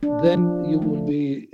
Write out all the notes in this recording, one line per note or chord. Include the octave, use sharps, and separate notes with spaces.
D4
F3
A3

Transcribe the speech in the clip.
then you will be